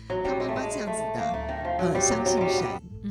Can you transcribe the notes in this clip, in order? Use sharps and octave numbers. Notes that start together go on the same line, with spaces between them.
F#3
G3
G#3
A3
G#3
A3
A#3
A3
D#3
F3
F#3
G3
F#3
F#3
G#3
G3
B3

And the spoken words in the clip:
他妈妈这样子的，呃，相信神，嗯。